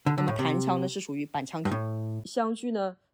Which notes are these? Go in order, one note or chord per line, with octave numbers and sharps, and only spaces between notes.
D3
D3
A2
C3
G2
A2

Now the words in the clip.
那么弹腔呢是属于板腔体。湘剧呢